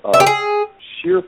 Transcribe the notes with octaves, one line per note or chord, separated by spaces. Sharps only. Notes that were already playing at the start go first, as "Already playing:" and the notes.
E5
G4
G#4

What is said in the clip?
of shear